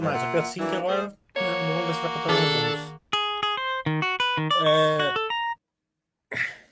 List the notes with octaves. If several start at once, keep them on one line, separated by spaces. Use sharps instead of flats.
G2 F3
A#3 F4 E5 F#5
E3 F#3 A#3 D4 E4 F#4
A3 G#4 C5
A#3 F#4 C#5
D#3 D4 G#4 A4 D6
G#4
G#4
C5
D#3
F#4
B4
D#3
D5
C#6
F#4
A4
A#5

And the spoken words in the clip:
mais. Só que a Cinca agora, né? Vamos ver se vai contar na bolsa. É...